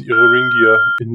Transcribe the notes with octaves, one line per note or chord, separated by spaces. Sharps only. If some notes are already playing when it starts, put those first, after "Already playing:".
F6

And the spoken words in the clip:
ihre Ringgear in